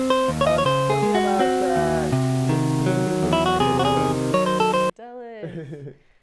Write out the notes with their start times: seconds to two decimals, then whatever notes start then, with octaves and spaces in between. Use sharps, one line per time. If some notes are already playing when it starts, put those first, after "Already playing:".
Already playing: C4
0.10 C5
0.28 D#2
0.41 C#5
0.47 D#5
0.58 C#5
0.65 C#3 C5
0.90 G#4
1.03 G#3
1.15 F#4
1.39 C4 F#4
1.76 D#2
2.13 C3
2.49 D#3
2.86 F#3
3.23 E2
3.33 E4
3.46 F#4
3.60 C3 G#4
3.79 F#4
3.85 G#4
3.97 D#3
4.34 F#3 C#5
4.46 C5
4.60 A4
4.74 C5